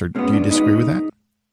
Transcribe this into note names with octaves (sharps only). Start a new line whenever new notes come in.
B2 G#3 B3 C#4
D4
B2 G#3 B3 D#4